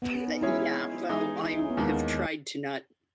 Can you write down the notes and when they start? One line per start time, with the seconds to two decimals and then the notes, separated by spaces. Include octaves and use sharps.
0.02 B3
0.15 C#4
0.28 D#4
0.41 E3 G#3 C#4 E4 G#4 C#5
1.09 E3 G#3 D#4
1.44 D#4
1.53 E4
1.61 C#4
1.70 B3
1.77 D#2 D#3 G#3 A#3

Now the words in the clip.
Uh, yeah, well, I have tried to not